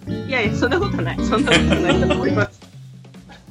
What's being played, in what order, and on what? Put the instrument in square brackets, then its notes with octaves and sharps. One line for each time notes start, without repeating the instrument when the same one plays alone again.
[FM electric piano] G#2 F3 A3 D4
F2 C#3 E3 A3 C#4
B1 B2 F#3
B1 B2 G3 A#3 D4
D#2 D#3 G3 A#3 D#4
E4
F4
D2 C3 E3 G3 A#3 F#4
C#4
A2 F#3 D4